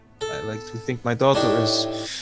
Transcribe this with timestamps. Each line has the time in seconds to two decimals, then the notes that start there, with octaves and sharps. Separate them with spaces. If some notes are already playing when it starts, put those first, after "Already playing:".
0.21 A4
1.34 A2 D4 D#4 G4 C#6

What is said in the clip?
I like to think my daughter is